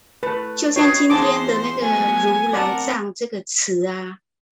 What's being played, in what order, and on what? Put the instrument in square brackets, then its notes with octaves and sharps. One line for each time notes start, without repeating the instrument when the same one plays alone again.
[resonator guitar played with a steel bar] A3 [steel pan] B4
[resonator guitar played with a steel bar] G4 B4 D#5 [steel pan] C#5 [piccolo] C7
[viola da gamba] E2 C5 [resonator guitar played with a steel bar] D#4 G#4 [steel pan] F#5 A5 D6 [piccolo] C6
[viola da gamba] F#3 A3 B3 [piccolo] G#5
[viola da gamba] C4 A#4 [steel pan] D5 A5 [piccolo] F#5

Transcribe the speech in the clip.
就像今天的那个“如来藏”这个词啊，